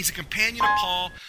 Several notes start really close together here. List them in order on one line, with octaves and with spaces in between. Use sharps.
C6 G#5 G#6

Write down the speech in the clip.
He's a companion of Paul.